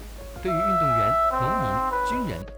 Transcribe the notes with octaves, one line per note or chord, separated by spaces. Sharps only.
E5
C4
B4